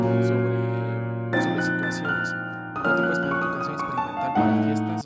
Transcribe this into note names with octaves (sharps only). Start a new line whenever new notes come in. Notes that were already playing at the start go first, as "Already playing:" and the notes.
Already playing: A#2 F#3 A#3 C#4
F3 C4 D#4 A6
F#6
A6
F6
F#6
D#6
F3 A#3 C#4 F6
F#6
F#6
C#6
D#6
D#6
C#6
A5
F5
A2 A3 D#4 F#5